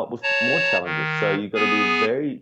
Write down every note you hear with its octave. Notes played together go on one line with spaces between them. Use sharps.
C#5 A5 A#5
D#3
B3 G#4 G#5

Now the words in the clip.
up with more challenges. So you've got to be very